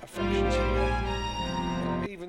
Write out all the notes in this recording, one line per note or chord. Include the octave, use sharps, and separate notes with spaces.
A#1 G#2 G3 F4
C5
G#5
A#5
G1 F2 C3 F3